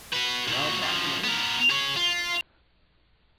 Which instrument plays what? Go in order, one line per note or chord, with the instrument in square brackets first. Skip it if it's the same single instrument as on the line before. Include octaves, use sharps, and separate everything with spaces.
[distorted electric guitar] F#4 B4
A#2 F#3
F#2 F3
B3 A#4
G#4 C#5
F4